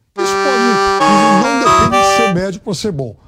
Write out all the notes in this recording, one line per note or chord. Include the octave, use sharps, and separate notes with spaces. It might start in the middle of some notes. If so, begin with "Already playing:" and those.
G3
D#3 C#5 G#5
A#3
F#3 E4 D#6
G4 D5